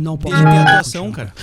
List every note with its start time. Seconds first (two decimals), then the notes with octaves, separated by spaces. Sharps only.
0.32 D#3 C#4
0.46 G#5
0.66 G5 F#6 G#6